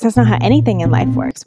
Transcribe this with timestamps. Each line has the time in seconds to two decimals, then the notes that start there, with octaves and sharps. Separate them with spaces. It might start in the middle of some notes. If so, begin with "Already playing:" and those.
0.17 A#2 B3
0.50 A#2
0.85 A#2 C4
0.92 B3
1.01 C4